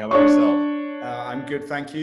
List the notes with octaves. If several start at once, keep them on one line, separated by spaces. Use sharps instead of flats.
D4 C#5 C#6